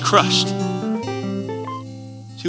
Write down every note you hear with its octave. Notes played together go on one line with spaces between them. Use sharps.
F#3
G3
F#3
A3
A#4
G4
G3
A4
C6